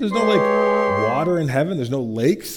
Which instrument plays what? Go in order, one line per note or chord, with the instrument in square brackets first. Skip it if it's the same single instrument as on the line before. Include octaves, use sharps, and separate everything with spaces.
[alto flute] G#3 [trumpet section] G4 C#5 [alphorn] B4 [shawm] C6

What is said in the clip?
There's no like water in heaven, there's no lakes.